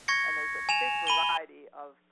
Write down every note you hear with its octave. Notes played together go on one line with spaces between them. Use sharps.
C#6 G#6 A#6 C#7
G#5 E7 F7
B5 D#7 G7